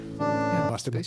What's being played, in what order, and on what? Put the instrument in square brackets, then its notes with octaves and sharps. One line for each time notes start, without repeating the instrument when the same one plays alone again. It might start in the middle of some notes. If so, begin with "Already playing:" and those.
Already playing: [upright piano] A2 E3 A3 C#4
[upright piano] A2 E3 A3 C#4 [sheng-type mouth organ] D4